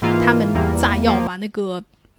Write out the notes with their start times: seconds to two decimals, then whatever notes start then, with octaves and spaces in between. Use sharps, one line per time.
0.02 G#2 E3 A#3 F4
0.55 E2 E3 G3 A#3
1.08 F3 A#3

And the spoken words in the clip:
他们炸药把那个。